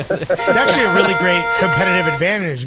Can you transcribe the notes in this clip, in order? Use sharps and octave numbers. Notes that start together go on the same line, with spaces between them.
A#4 F5